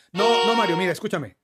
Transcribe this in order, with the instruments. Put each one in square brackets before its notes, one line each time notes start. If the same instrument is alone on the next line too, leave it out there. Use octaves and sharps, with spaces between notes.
[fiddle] F#4 A#4